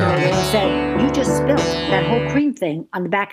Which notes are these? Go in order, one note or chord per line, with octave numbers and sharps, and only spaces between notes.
A2
B2
D3
E3
D2 F#3
D3 B3 D4
D2
D3 B3 D4
D2 E3
D3 B3 D4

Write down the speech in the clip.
to the waiter and said, You just spilt that whole cream thing on the back